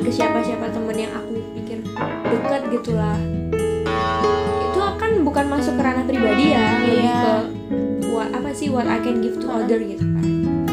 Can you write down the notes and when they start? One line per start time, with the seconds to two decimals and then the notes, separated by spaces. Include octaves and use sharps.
0.20 D#4
1.96 G#1 D#3 B3 A5
2.10 E4
2.24 F2 B2 G3 G#3 C4 D#4
2.44 C#4 D#5 G5 C#6
2.62 F#3 D4
2.77 D6
3.86 A2
6.14 F#4
7.69 G#3 C#4 B4